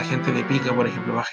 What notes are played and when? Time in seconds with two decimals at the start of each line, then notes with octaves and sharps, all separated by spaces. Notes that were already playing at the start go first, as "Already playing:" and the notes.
Already playing: E3
0.09 G3
0.27 F#3 C#5
0.38 C5
0.44 A#3
0.50 B4
0.61 C#3
0.79 F#3
0.96 F3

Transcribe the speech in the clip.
gente de Pica, por ejemplo, Baja